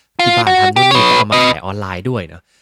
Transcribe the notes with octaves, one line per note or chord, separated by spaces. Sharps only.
F4
F#4
G4
B4 C#5
B4 D#5